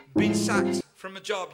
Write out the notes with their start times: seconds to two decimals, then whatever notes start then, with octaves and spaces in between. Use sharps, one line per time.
0.16 A2 F3 G#3
0.52 G3 C4 F4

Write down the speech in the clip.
been sacked from a job.